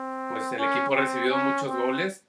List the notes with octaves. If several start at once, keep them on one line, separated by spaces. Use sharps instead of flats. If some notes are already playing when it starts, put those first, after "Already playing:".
Already playing: C4
C#4
C4
C#4
C4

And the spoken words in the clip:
pues el equipo ha recibido muchos goles.